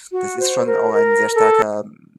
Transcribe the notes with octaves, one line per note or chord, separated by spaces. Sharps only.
F#4
C5
A#4
A#4
A4